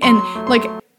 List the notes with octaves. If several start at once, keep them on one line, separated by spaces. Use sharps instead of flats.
F#3 C6
A3
C6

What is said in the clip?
And like,